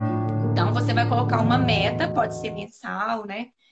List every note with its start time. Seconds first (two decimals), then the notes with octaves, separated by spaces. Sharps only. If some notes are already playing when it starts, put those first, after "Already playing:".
Already playing: A2 D4
0.09 F3
0.25 D3
0.43 A#3
0.59 F3
0.76 D4
0.93 F3
1.09 D3
1.27 B2
1.43 E2
1.61 E2
1.77 B2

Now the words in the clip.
Então, você vai colocar uma meta, pode ser mensal, né?